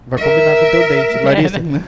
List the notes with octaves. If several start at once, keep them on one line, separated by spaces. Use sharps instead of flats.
A#4 E5